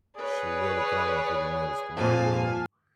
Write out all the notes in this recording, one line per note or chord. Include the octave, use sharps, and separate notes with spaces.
G#4 B4 C#5 D5
F2 A#2 F5 G#5 A5